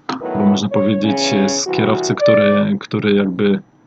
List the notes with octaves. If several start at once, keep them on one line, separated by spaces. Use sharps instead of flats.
D#3 F#3 A3 B3 E4 B4
C#5
E2 C#3 C#4
C2 E3 F#4
D5